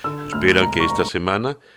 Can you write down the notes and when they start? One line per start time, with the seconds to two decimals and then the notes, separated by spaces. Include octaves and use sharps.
0.04 D3 E6
0.33 D2 F6
0.61 E1 A#5
0.80 C#6
0.90 A#5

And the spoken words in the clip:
esperan que esta semana